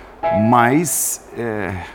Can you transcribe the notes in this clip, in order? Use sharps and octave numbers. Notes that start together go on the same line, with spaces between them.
E5 G#5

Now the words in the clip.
Mas, é,